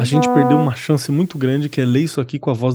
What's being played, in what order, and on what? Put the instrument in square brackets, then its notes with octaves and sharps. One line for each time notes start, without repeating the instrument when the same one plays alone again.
[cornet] B3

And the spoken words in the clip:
a gente perdeu uma chance muito grande que é ler isso aqui com a voz